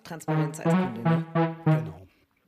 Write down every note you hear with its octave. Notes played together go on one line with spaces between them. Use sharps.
D#3
E3
F#3
E3
E3
D#3